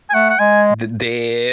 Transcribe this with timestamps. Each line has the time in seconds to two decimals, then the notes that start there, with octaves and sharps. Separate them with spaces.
0.10 G#5
0.14 A3 F#5
0.30 F#5
0.39 G#3 G#5